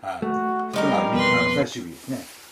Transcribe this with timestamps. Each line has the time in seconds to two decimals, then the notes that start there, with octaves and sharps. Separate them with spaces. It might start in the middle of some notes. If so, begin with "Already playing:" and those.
0.22 A3 F#4
0.73 F3 G3 D#4 A#4
1.14 F2 B2 B4 C6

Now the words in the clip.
あ 2日目じゃないみあの最終日ですね。